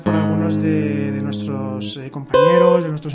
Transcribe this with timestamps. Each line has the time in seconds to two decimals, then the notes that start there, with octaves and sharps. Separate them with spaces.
0.06 G#2
2.34 B4 C5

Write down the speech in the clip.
por algunos de, de nuestros eh, compañeros, de nuestros